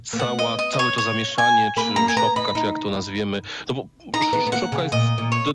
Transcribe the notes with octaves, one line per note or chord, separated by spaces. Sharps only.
A#3
B3 F#5
D#5
D#5
D#5
C#5
C#5
G#5
A#3 B5
A#3 A#5
G#5
B3 A#5
D#4 B5
D#4
D#4 A#5
B3
B3
A#3 F#5
C#3
A#2 D#5
A#2
C#5